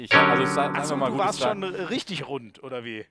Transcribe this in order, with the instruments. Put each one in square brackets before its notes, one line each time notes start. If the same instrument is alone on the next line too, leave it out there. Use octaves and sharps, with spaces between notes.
[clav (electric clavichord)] D3 F#3 C#4 G4 A#4 C#5